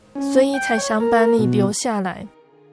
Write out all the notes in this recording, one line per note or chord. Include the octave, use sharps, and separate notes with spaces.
C#4
G5
C#5
A#4
B2